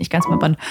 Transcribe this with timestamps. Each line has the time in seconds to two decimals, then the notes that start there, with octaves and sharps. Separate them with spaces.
0.20 C#6
0.25 F3 G#3 D4 B5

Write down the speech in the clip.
nicht ganz mein Band.